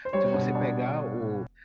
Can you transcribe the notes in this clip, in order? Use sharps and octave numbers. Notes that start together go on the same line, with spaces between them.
C5
G3 C#5
B2
D4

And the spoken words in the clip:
Se você pegar o